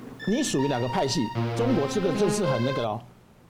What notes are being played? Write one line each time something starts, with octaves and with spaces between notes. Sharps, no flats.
A6
A#5
A#2
C4
G#3
C5